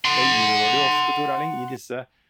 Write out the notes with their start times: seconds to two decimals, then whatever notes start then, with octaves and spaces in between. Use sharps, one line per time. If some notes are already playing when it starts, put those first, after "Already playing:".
0.05 F#5 C6